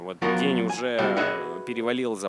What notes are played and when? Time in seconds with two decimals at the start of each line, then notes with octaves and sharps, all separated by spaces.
0.22 F3 F#3 B3 F4 F#4 A#4
0.70 G#5
0.98 B2 G3 G#3 F4 E5
1.17 F#4 G#4 B4 D#5 E5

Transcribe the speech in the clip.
вот день уже перевалил за